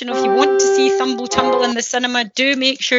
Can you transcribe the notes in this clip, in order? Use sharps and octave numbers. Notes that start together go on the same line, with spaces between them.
C4 G4
F4 G#4 C5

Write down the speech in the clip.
You know if you want to see thumble tumble in the cinema do make sure